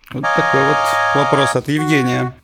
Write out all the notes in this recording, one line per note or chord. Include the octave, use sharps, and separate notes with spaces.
C#5 D#5 F5 G#5 A#5 D6
F#4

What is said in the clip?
Вот такой вот вопрос от Евгения.